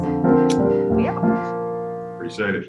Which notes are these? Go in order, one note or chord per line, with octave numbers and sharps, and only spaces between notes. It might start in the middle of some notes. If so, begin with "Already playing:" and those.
Already playing: F2 D3 F3
D3 F3 C4 F4 A#4
A#2 G3 D4 A#4
A#2 F3 A#3
F3 A#3 F4 A#4